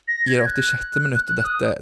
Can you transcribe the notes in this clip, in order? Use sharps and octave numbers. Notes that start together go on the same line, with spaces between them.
A#6
G#6
F#6
F#6
D#6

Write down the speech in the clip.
i det 86. minuttet dette,